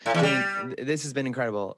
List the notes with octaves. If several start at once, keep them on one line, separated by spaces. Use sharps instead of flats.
A2
E2
G3